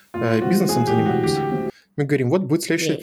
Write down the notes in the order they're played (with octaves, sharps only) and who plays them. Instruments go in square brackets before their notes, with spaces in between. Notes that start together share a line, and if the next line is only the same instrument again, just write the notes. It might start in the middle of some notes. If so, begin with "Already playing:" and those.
[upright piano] A2 [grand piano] F4
[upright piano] E3 G#3 C4 [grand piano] F#4
[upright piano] A2 [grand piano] G#4
[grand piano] G4
[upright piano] E3 G#3 C4
[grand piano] F#4
[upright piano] D3 [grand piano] G4
[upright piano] F#3 A3 C4 E4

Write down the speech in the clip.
э, бизнесом занимаемся. Мы говорим, вот будет следующая Эй.